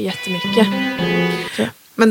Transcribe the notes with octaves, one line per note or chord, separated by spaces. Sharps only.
B4
G3
B3 C4
F3 A3 B3 F#4 G#4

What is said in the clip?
jättemycket. Men